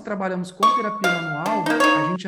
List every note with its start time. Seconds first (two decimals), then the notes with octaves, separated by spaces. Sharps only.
0.63 C#6
1.04 F5
1.46 D4
1.66 A#3 D#4
1.80 D#4 C#5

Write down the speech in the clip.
trabalhamos com terapia manual, a gente